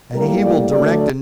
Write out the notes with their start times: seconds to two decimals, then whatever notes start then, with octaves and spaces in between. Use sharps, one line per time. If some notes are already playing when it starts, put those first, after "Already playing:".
0.13 A2 G3 A#3 A#4
0.43 D5
0.71 D3 F#3 A3 D5